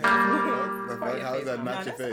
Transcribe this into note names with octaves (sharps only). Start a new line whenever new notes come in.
G3 A#3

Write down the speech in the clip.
that's- The fuck? The? How is that No, not your face?